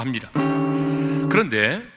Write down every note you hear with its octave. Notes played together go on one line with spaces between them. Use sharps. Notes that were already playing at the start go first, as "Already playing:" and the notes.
D3 D#3 C#4 G4